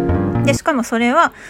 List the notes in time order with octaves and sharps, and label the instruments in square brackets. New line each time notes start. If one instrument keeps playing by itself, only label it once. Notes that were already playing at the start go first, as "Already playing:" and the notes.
Already playing: [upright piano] C#3 F3 A#3 F4
[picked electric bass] F2
G2
A#2